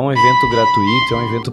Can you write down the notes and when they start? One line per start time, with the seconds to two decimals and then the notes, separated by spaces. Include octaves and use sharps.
0.16 B5
0.51 B5
0.87 C6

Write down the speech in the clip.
um evento gratuito, é um evento